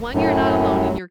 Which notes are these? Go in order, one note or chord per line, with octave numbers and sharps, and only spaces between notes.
F#2 A2